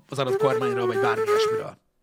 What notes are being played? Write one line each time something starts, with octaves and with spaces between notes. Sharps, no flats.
G4
A4
A4
G#4
G4
F#4
G4
G#4
A4
G#4
A4
G#4
A4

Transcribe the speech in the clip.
az adott kormányról, vagy bármi ilyesmiről.